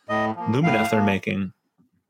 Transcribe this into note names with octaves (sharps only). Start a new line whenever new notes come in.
A2 D#5
F3 A#3
A2 F5
F3 A#3